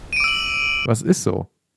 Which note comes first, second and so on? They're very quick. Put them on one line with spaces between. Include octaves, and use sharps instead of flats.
D#7 D7 D6 E6 F#7